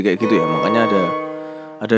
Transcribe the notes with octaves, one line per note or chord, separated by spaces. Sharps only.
D#3 A4 B4 D#5 C#6